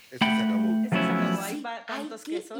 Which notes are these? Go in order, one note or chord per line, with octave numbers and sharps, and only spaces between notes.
A3 F#5 G5 B5
F3 F#3 A3 B3 C#4 E4